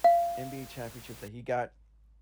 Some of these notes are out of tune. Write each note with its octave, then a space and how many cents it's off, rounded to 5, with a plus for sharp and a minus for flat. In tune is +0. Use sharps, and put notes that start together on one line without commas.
F5 -25